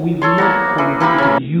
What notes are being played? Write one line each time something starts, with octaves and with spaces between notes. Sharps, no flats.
A4 C#5 C6
A#3 B3 F#4
E3
E3 A#3 G4 B5
C#3 C#4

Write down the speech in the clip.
we've not converted. You